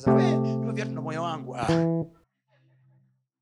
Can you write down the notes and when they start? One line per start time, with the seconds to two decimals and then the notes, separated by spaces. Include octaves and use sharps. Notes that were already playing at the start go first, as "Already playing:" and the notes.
0.07 C3 A3 G4
1.69 E3